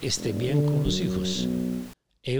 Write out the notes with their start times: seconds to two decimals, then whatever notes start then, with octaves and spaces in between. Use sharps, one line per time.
0.16 E1
0.48 D3
0.84 F#2
1.35 B1